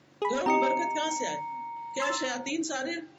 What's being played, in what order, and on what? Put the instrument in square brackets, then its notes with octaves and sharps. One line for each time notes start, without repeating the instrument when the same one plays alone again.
[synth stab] G#4 B5
[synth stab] C4 G4 D#5 [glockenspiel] A#5 C#7
[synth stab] C6 E6 A6